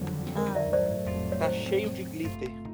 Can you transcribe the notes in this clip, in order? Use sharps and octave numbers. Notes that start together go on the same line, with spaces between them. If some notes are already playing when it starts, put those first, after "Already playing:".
Already playing: F2 D3 F#3
A#4
D5 E5
A2 F#3 A3 C5 D5
C#5
C5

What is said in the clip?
Ah, tá cheio de glitter.